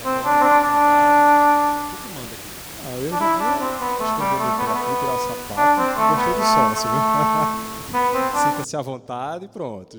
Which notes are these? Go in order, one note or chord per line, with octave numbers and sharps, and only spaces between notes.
C4
D4
C4
D4
D4
D4
E4
D4
C4
B3
A3
G3
A3
B3
A3
B3
D4
C4
A3
B3
A3
A3
B3
C4
D4